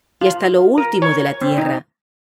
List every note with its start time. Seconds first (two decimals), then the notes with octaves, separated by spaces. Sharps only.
0.21 F4
0.78 A#4
1.02 C#5
1.42 C4
1.58 D#4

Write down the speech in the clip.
y hasta lo último de la tierra.